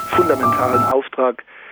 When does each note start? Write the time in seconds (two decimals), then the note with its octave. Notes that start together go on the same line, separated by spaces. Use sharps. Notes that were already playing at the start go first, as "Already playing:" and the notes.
Already playing: E6
0.13 E6
0.43 D6
0.73 E6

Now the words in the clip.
fundamentalen Auftrag